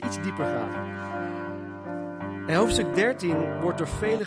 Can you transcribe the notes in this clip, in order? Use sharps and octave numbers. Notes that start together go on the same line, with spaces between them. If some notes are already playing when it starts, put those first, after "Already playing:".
G2
F3 D4 F4
G2
F3 D4 F4
G2
F3 D4 F4
G2
F3 D4 F4
G1
G2 D3 G3 A#3
G1
D3 G3 A#3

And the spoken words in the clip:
we iets dieper gaan. Hoofdstuk 13 wordt door velen